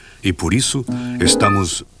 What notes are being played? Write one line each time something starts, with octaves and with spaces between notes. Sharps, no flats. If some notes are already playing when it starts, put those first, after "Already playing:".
B2
A3 A#3 C4 D4 G#4 B4
D#6 A6 D7